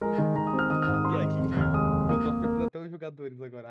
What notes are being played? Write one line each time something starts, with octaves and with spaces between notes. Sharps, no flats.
G#3 A#4
D#3 A#4
D#3 A#5
D#6
C4
F6
D#3 D#6
G#2 F6
D#6
C4 C6
D#3
F1
D#2 F6
G#3 D#6
F1
A#3 D#6
A#3
A#3